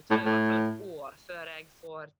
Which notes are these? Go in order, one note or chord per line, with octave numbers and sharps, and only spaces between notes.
A2
A2